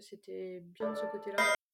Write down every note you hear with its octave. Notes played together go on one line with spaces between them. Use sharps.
A4 D5
D#5 B5 F6 G6 C7